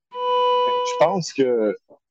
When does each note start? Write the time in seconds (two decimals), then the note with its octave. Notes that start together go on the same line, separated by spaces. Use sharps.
0.17 B4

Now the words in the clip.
Je pense que